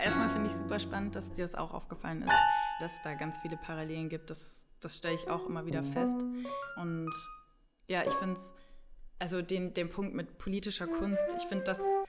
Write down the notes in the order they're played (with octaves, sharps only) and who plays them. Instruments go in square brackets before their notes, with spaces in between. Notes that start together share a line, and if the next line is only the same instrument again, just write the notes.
[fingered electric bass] F#2 [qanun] E3 F#4 B4 [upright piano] F3 [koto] C#4 F#5
[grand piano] G#5 A5 F#6 A6 F7
[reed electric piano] C5
F#4
C#3
B3
C#5
F6
D#6
[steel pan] C#5
[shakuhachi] E4
D5
F4
C5
G4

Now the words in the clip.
erstmal finde ich super spannend, dass dir das auch aufgefallen ist, dass es da ganz viele Parallelen gibt. Das, das stelle ich auch immer wieder fest. Und ja, ich finde es, also den, den Punkt mit politischer Kunst, ich finde das